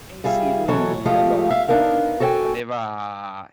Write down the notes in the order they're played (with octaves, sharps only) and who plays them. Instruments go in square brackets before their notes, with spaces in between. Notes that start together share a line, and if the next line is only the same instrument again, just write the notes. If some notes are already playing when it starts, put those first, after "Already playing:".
[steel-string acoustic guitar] G3 F4 G#4 E5
B2 E3 F#3 A4 C#5
F3 G#3 A3 F4 G4
E5 F5
B3 D4 D#4 A#4 F5
F#4 A4 C#5 D#5 G5 G#5